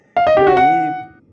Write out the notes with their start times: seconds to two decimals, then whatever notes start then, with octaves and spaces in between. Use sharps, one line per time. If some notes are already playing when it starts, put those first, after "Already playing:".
0.17 F5
0.27 D#5
0.37 G4
0.47 F#4
0.57 F#5